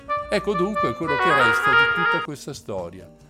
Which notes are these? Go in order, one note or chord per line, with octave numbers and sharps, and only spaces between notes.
D5
D5
D5
B4
F#4
G#4
A#4
G#4
A#4
G#4
A#4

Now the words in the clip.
Ecco dunque quello che resta di tutta questa storia.